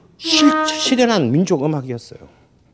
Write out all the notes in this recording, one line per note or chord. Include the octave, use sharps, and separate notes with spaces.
E4
D#4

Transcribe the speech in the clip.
실, 실현한 민족 음악이었어요.